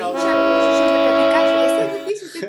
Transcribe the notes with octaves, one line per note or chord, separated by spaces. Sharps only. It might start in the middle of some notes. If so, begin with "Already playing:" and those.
C#4 E4